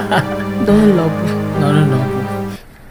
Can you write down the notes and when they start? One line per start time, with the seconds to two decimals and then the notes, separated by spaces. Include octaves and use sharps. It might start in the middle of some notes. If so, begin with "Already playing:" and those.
Already playing: G#2 G3
0.23 D5
0.67 G#2 D#3 G#3
1.54 G#2 G3 G4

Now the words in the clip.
너는 love. 너는 love.